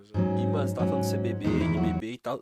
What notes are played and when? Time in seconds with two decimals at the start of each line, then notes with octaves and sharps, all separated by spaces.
0.14 G#2 F#3 C#4 D#4
0.79 G#2 F#3 C#4
1.44 E2 D#3 G#3 D#4
1.60 E3 E4
1.77 F#3 F#4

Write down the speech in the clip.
Exato. E, mano, você tava falando CBB, NBB e tal.